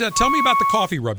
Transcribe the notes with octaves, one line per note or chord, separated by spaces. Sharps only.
C#6